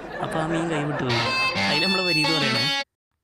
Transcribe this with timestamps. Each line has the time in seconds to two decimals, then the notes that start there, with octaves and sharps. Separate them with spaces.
1.10 A#2
1.26 C5
1.56 G2
1.71 A5
2.24 C#4
2.42 A3
2.55 C#4